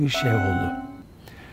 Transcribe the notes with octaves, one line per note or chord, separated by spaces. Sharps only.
C4 C#4 E5 F#5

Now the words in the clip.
bir şey oldu.